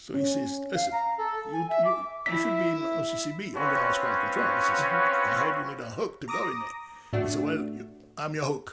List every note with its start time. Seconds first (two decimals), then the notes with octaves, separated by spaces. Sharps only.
0.14 C#4
0.74 F5
0.92 A#5
1.18 A4
1.53 G#5
1.70 E5
1.85 D6
2.26 E4 E5 B6
3.56 C4 C#4 F4 F#4 B4 C#5
6.28 A#5 D6 D#6 A#6
7.13 A2 A3 D4 F#4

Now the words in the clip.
So he says, listen, you you you should be in OCCB, Organized Crime Control. I says, I heard you need a hook to go in there. He said, well, you, I'm your hook.